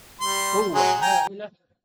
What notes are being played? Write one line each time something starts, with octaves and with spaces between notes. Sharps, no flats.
G3 C6
F#3 G#3 G#4
G5 G#5 A#5